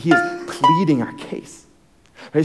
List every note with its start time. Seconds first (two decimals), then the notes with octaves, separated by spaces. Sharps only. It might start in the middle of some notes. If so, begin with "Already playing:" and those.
0.11 F4
0.64 B5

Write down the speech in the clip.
He is pleading our case. Right?